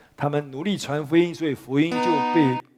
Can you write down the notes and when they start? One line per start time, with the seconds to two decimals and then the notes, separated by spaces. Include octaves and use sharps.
1.92 B3 D#4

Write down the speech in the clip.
他们努力传福音，所以福音就被